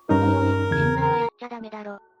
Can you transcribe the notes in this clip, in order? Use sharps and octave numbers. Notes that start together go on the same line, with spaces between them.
G2 C#4 D#4 A#4
E2 C#3 G#6
A#4